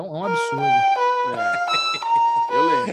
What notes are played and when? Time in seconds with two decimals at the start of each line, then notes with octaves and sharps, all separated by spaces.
0.24 A#4
0.61 G5
0.99 B4
1.37 F5
1.70 E6
2.05 A#5
2.52 B4